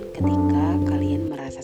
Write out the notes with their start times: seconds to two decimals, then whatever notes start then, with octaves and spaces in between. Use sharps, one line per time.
0.20 F#2 D4